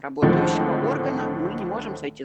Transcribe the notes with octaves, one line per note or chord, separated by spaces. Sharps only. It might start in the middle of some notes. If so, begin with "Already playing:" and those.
C#2 A2 D3 D#3 F3 C4